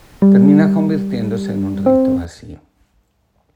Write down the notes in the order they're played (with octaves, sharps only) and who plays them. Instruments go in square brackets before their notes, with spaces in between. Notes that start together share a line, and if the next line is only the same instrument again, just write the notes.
[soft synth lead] G3
C4